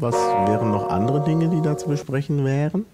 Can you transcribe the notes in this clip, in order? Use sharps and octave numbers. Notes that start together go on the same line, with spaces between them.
F#3 A#3 C5 D5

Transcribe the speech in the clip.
Was wären noch andere Dinge, die da zu besprechen wären?